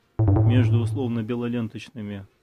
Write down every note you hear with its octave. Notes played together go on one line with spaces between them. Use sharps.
A2
G2
A2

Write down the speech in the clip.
между условно-белоленточными